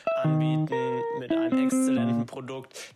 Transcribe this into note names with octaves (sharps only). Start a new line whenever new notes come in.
E5
D#3
A#4
E4
C4
C4
A#2